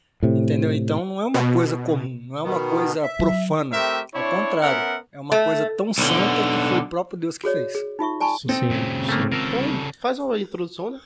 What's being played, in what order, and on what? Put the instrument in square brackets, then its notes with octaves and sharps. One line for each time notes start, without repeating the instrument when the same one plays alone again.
[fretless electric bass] A2 C3
[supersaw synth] B2
[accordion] B2 D#3 B3
E5
[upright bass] F#3
[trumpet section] A3 C4 G4 A#4 E5
C4 D4 E4 C#5
B3 C#4 A#4 E5 F#5
[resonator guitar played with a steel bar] A3
[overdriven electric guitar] B1 D3
[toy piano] F#4 G#4 C#5 D5
G#4
D#4 F4 E5 C#6
D5 G#5 A5 B5 C#6
[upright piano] C4 [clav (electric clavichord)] D#4 A4
[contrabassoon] G#1 [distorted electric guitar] A#2 C#3
[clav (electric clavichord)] A3 A#3
[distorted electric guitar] C#3 A4 [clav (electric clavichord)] F4 A#4
[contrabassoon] C2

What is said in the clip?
Entendeu? Então não é uma coisa comum, não é uma coisa profana. Ao contrário, é uma coisa tão santa que foi o próprio Deus que fez. Sim. Sim, sim. Então, faz uma introdução, né?